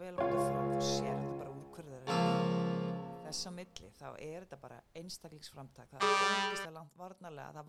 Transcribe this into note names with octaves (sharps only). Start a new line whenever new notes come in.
C#2 F4 C#5
C#2 F3 A#3 E5 F5
G3 G#4 D6